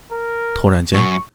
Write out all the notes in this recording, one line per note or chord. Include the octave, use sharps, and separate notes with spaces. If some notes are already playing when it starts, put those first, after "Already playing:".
A#4
F#2 C#6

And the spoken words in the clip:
突然间，